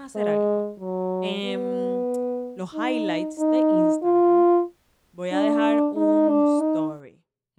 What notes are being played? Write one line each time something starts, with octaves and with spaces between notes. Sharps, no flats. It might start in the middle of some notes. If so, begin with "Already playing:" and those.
G#3
F#3
B3
D#4
D#4
F4
D4
D#4
D4
D#4